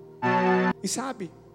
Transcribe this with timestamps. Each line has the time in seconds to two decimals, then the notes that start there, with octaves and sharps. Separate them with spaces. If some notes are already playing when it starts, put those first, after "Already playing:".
0.22 B2 F#3 A5